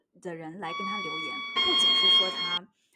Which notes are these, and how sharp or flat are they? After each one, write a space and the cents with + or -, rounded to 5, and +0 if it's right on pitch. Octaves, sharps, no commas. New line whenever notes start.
C#6 +35
C#6 -45